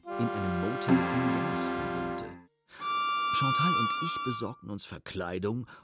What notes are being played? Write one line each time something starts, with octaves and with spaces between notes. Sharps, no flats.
G3 F4
F2
D6 F6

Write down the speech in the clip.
in einem Motel in Jaulston wohnte. Chantal und ich besorgten uns Verkleidung